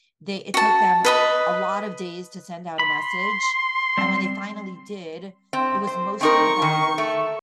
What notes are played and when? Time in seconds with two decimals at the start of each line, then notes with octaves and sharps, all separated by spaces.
0.54 F#4 A5
1.05 B4 D#5 B5
2.79 B5 C6
3.98 G3 C4
5.53 C4
5.87 C5
6.21 C4 D#4 A#4 C#6
6.62 D#3
6.98 A3